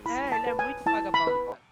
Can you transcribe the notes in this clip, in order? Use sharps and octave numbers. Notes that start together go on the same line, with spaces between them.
E4 B5
A5
B4
G#5
E4 A5
B5
B4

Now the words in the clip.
assim. É, ele é muito paga-pau do cara.